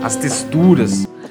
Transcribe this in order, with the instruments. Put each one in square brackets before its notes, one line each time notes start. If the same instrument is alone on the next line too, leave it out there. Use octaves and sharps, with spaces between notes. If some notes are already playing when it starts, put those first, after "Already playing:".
Already playing: [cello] C4
[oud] A2
A2
[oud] G2 [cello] D4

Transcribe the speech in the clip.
As texturas